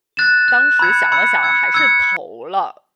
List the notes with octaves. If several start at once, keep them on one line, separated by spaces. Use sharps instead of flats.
F#6 A6 E7
F#6 A6 E7
B5 E6 G#6 C#7
B5 E6 G#6 C#7
E6 G#6 C#7
E6 G#6 C#7